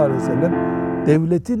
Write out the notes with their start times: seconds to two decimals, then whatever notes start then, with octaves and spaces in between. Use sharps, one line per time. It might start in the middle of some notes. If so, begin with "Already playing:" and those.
Already playing: A2 E4
0.09 F2
0.23 C3
0.37 C3 E4
0.52 F2 F4